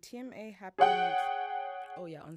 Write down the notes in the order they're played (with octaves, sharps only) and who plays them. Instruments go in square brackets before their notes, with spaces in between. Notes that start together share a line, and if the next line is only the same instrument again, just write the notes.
[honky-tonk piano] G#4 C#5 F#5 G5